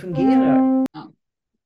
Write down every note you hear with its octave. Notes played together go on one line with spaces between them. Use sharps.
C4